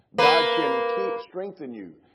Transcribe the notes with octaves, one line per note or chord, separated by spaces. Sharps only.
A#3 B4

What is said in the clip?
God can keep, strengthen you.